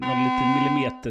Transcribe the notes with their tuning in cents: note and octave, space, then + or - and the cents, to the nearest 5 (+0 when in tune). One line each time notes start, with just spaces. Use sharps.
C4 -45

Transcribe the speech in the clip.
någon liten millimeter